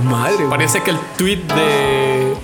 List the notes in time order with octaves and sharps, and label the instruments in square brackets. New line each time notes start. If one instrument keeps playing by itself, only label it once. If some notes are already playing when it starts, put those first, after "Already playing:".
[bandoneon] C#4 F4 A4
[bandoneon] F3 A3 G#4 [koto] G#3 B3 E4